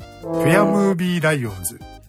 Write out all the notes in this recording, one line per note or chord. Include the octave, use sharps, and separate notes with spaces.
E3 A4 C5
B4 D5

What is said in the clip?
フェアムービーライオンズ、